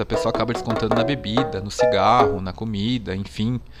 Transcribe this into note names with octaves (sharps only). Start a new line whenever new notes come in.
D#3 B4 E5 B5
E3
F#3
E3
D#3
D#3
E3 F#4 C#5 F#5
D#3
B4 D#5 G#5
C#3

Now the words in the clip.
A pessoa acaba descontando na bebida, no cigarro, na comida, enfim,